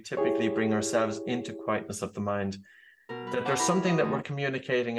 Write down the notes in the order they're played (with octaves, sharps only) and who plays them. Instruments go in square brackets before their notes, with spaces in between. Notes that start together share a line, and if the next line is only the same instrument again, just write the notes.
[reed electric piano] E4 G4 G#4 C#5
[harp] B2 A#4
B4
C5 C#5 F#5 A5 D6
E4 G4 A#4 B5
F#4 A#4 D#5
D2 D#3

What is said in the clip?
typically bring ourselves into quietness of the mind. That there's something that we're communicating